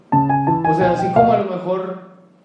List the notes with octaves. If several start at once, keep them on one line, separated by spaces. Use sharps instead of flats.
C#3 A5
G#5
E3 A5
G#5
B2 G#5
G5
B2 F5